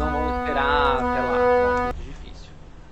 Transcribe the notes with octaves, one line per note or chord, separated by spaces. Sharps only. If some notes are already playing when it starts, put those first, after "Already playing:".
Already playing: B3
B3